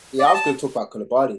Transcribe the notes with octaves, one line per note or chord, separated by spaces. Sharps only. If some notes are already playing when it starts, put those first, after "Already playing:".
D5
D#5
A5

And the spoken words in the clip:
Yeah, I was going to talk about Koulibaly.